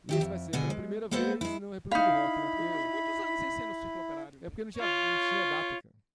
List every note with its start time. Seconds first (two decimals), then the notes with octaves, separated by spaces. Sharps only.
0.09 D#3 G4 E5
0.21 F2
0.53 B2 D3 G#3 F#5 G#5
0.70 G#3
1.11 G#3 A#3 B3 A4 C5 F#5
1.41 G#3 E4
1.91 D#4 E4 F5 B5
4.76 F4 C#5